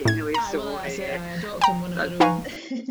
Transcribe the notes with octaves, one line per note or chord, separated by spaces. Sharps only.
A2 G#6
A#5
G5 A#5
D#4 B4 F5 G#5 A#5 C#6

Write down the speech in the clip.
anyway. Aye, so well, that's uh, it. I adopt him one of their own.